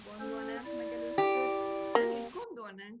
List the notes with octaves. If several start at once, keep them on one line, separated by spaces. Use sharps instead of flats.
C#4 A4 C5
E4 D5
G4
A#3